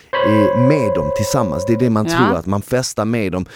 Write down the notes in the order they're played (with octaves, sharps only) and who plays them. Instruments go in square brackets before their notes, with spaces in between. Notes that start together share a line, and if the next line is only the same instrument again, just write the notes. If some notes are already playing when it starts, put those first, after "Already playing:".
[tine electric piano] C5 C#5 B5